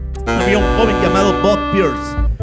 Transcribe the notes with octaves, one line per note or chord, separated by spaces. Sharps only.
A#2
B2
D4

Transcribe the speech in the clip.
había un joven llamado Bob Pierce.